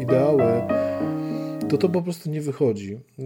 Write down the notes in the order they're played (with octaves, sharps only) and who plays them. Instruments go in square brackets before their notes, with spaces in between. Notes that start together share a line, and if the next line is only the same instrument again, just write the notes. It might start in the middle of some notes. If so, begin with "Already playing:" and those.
Already playing: [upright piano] G2
E3 D#5
G1 E5
C#4 D#5
D#3
C#4
G#2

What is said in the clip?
ideały, to to po prostu nie wychodzi.